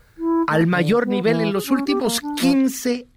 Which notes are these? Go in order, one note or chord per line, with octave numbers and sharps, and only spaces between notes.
E4
A3
D3
B3
E3
G#4
C#4
G4
A#3
D4
F3